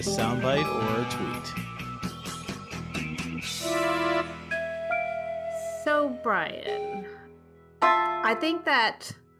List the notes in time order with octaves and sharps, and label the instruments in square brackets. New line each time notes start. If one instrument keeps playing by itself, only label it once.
[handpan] G#3 G4 D5
D#5
[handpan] F#4 [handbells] G#5 D6
[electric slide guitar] B2 B3
[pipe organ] E4 F4 D5 E5
[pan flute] E5 [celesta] G#6 D#7
[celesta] F5 F6 D7
[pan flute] D#5
[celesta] G#4 [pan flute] G5
[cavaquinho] F4 E5 A5